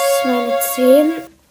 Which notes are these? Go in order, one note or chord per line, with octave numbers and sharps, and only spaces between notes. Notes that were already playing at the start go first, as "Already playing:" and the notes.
Already playing: C#5 F5
C#5 F5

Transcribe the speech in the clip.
meine 10.